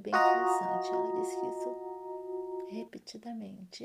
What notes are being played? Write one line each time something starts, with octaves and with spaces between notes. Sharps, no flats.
F4 F#4 D#5 A#5